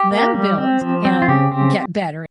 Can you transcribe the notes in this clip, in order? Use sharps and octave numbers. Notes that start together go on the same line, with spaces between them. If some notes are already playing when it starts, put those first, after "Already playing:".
Already playing: G4
A#3
G3
C4
F3
C4
F4
C#3 G4
C4